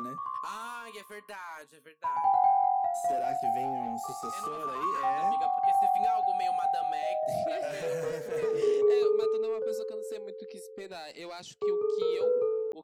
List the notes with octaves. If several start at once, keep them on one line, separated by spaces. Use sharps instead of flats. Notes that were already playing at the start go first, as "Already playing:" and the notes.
Already playing: D6
C#6
C6
C#6
B5
G#5
G5
F#5
G5
F#5
F5
F5
F5
F#5
G5
G#5
D6
D#6
D6
D6
C6
C#6
G5
G5
F#5
G5
G5
F#5
F#5
G5
F#5
F#5
G5
F#5
D#5
D#5
E5
F5
E5
D5
B4
A#4
A#4
A4
G#4
G#4
A4
A4
C5
G#4
A4
A#4
B4
A4